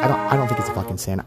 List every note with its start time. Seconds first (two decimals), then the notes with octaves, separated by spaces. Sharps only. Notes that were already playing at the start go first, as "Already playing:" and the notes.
Already playing: D#4
0.09 G#3
0.28 G#4
0.50 A#2